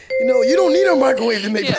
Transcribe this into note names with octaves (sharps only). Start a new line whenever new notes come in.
C5